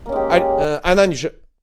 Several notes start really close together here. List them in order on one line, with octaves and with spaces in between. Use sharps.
A#3 C#4 G#3 G4